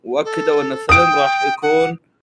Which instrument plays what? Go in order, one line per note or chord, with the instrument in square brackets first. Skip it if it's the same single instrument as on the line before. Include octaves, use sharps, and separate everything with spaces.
[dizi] A4
[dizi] G5 [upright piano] D#6 D7
[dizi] F#5